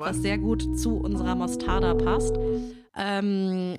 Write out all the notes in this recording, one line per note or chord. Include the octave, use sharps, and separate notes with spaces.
B1 D#4
B3
D4 E4
D1 D4 A4